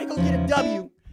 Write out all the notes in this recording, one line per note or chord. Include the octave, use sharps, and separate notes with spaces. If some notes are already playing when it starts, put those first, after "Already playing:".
Already playing: C#4 D#4
E2 C#3 F3
D4 E4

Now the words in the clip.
to go get a W